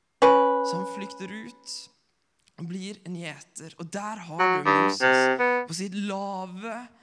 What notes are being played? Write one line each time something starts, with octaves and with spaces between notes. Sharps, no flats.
C#4 B4
F#3
G2
C3
B3